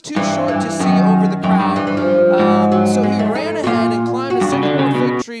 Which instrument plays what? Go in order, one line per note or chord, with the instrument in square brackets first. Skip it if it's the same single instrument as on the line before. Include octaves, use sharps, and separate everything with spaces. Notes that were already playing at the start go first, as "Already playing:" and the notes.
[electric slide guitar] G2 [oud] E3
[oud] E3
[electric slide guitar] F#2 [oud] D#3
[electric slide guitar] F#2 [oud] D#3
[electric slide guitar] G2
[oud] E3
E3
F3
[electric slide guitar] G#2
[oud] F#3
G#3
A3
D#4
F#4
[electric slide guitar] A#2 [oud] F4
[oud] F#4
[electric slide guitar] G2
C#3
D3
C#3
B2